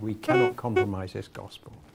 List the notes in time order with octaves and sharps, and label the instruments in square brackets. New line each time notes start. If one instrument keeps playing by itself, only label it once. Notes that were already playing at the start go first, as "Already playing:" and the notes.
[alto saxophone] D#4
F#4
F#4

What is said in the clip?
We cannot compromise this gospel.